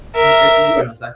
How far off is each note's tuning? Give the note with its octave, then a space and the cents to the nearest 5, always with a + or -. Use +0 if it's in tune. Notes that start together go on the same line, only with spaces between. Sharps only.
A#4 +0 E5 +0